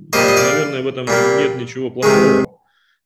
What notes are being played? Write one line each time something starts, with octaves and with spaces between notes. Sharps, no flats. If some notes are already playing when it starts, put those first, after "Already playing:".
A#2 G3 A#3 C5 D#5
D#5
D5 F5
A#2 G3 A#3
C3 D#3 G#3